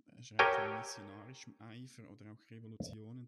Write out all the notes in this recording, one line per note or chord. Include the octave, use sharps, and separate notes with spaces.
G4 A4 A#4 C#5 G5 G#5